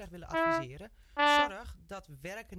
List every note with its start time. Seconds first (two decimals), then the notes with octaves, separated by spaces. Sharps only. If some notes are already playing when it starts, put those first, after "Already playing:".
0.33 E4
1.18 D4